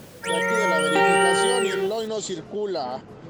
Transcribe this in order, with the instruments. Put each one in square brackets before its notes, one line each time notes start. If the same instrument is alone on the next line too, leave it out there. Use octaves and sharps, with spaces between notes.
[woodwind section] F#3 A#4
[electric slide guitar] G4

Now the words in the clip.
de aquí de la verificación y el hoy no circula.